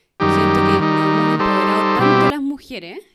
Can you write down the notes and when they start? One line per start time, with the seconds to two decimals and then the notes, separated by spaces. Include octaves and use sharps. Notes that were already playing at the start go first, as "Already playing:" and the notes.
0.20 F#2 D#3 G3 D#4 G4
0.79 D#3 G3 D#4
1.39 G3 D#4 A4 C5
1.99 B2 G3 C4 E4 G4